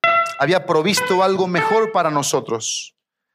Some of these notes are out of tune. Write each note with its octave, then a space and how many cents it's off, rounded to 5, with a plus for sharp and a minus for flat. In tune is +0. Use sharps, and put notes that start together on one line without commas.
E5 +35
B4 +25
A4 +0